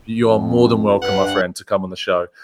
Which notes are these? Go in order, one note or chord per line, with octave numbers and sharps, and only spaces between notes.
F2
G2 B4 F#5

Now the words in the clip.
You are more than welcome, my friend, to come on the show.